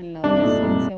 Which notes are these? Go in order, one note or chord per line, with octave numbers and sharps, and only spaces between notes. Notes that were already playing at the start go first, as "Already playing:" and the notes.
C2 D4
A#2 A3 D#4
C2